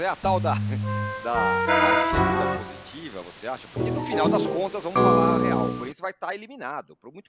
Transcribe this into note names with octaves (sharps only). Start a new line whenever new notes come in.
G#2
C5
F#2 A#4
D#4 E4 B4 F5
F#2 C#3 F3 G3 F#4
E1 E4 F#4
D#4 A5 A#5
D4 D#4 G#4 D#5 G5
D3 E3 F#3 G#3 A3 E4
G4 A#4 C5
B1 B2 G#3 D6